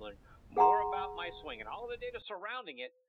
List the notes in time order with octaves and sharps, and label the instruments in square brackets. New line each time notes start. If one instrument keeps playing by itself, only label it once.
[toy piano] G#4 F#5 G#5 A#5 C6